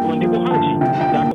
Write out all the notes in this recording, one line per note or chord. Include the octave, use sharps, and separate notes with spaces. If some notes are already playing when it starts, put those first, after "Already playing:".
Already playing: G2 A#3 G5
F3
G1 A5
C3 G5
G5
A#3